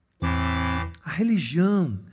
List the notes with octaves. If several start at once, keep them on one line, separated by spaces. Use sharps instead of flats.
E2 A2 E3 C4 D6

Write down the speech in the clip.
A religião